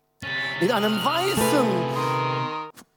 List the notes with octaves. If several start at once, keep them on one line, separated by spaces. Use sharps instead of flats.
C3 C#4 A6 B6
D#6 F6 F#6
F3 A3 E4 G#4 B4
D#3 A#4 C6 D#6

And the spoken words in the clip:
mit einem weißen